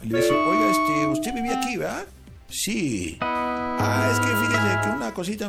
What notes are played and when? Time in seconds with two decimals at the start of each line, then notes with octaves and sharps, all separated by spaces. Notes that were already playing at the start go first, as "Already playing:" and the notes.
0.14 F4 A4 C#5 D5
0.30 D#4 E5 C#6
1.25 F#5
1.48 C4
3.22 B3 E4 D#5 F#5
3.80 G#2 F6
4.54 E5 G#5